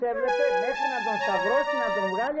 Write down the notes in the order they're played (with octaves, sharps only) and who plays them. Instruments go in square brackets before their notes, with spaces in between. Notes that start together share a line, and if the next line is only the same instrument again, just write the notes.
[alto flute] C#5
C5
[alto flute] B4 [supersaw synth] G#5
[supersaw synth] A5
[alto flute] C#5 [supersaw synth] A#5
[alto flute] D5
C#5
D5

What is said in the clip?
έβλεπε μέχρι να τον σταυρώσει να τον βγάλει